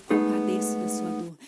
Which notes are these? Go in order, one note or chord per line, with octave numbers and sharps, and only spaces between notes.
G#3 A3 B3 D#4 G#4